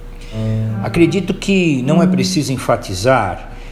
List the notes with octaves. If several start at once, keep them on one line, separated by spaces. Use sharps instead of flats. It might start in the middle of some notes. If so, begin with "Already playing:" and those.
A2
G3
F#3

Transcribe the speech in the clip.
Acredito que não é preciso enfatizar